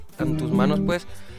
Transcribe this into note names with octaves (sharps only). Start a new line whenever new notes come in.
D#3
G3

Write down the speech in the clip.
en tus manos, pues